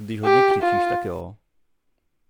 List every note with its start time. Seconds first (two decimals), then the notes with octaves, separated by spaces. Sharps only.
0.24 G4
0.63 F4